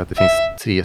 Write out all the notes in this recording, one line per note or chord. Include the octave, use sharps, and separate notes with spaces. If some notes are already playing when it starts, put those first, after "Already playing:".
E5